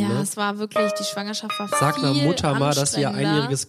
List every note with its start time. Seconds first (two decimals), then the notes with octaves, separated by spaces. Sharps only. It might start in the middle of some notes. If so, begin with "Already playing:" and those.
0.76 D#5
1.50 D#6
1.72 D5